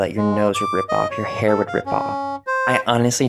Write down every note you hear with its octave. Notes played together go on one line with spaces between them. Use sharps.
G#3
D6
D#5
C#5
A4
F5
C#4
C5